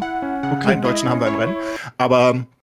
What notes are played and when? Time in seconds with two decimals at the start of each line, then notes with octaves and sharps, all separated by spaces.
0.01 E4 F#5
0.22 C#4
0.43 C#3 F#5
0.64 G#3
0.84 E4 D#5
1.05 C#4
1.26 E4 C#5
1.47 E4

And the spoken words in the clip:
Oh, okay. Einen Deutschen haben wir im Rennen. Aber